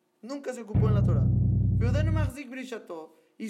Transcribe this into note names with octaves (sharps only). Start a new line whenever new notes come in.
B1 G2 B2 E3